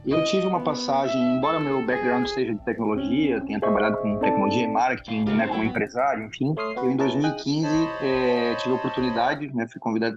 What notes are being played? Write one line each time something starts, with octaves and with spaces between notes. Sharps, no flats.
D#5
B3
E5
A4
G#4
C#2 C4 C#4
G#4 C5 D#5 E5 C#6
C4 D#4 A4 D5 A5
A2 F5
D#2 C#3 D#4 F4 G4
C4 D#4 C5
F#3 E4 G5
B3
A3 C#5 C6 D#6 F6 C7
B3 F#4 B4
E4 G#4 B4 C#5 A5 A#5
G#4 D#5 G5 D#6 F#6
C5 C#5 D#5 A5 B5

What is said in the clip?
Eu tive uma passagem, embora meu background seja de tecnologia, tenha trabalhado com tecnologia e marketing, né, como empresário, enfim, eu, em 2015, é, tive a oportunidade, né, fui convidado